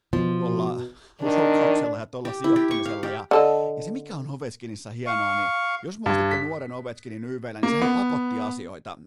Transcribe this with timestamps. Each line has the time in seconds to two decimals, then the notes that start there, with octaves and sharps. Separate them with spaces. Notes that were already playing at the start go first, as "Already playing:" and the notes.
0.13 B2 F3
1.23 D#3 D4
2.25 G4
2.44 E4
2.56 G4
2.71 C#6
2.85 F5
3.03 G4
3.31 D3 A4 D#5
5.06 F5 C#6
6.06 G2
6.31 B6
7.63 A#3
7.82 B3